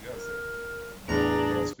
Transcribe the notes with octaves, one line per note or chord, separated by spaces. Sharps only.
A#4
E2 A2 D4 G#4 B4 A#5